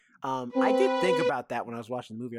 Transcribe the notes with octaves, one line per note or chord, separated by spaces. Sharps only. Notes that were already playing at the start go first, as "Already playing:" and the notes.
C4 B4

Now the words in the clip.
Um, I did think about that when I was watching the movie.